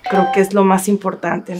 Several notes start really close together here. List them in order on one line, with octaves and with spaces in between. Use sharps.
F#5 C5 G5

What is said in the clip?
Creo que es lo más importante.